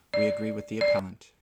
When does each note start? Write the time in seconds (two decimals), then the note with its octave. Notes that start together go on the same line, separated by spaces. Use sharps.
0.14 D5
0.81 D5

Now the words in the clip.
We agree with the appellant.